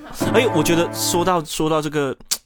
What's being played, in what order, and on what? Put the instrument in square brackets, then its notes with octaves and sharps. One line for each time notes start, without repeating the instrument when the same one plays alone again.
[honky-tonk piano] A2 D4 A5